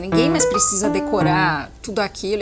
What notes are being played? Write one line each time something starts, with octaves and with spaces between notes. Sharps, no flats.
E3
B4
D#6
D4
D#3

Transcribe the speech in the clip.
Ninguém mais precisa decorar tudo aquilo.